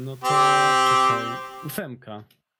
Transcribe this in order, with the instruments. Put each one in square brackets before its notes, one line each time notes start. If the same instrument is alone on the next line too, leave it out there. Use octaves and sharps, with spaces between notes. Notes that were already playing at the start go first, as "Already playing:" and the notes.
[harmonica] C4 G4